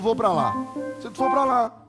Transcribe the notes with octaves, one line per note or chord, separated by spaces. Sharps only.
C4
A3 D5 G5 C6
C4
D4 C5
F4 G5 C6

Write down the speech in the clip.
vou para lá. Se tu for para lá,